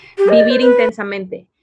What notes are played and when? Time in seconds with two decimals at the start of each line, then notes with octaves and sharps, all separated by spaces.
0.18 G4
0.28 D#5
0.39 D5
0.50 C5
0.61 B4